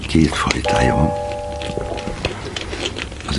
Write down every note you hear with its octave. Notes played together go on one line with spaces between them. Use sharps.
B4 D5 G5 G#5